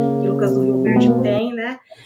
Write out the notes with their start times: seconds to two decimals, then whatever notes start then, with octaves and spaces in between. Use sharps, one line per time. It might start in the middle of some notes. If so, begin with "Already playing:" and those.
Already playing: C#3 A#3
0.43 C3
0.86 B2 A3
0.96 B3
1.07 A#3
1.18 C4